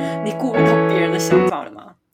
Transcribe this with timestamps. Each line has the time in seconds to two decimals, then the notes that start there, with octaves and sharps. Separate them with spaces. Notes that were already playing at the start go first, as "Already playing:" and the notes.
Already playing: E3 C#4 E4
0.54 E3 C#4 A4 C#5
1.31 F#3 B3 F#4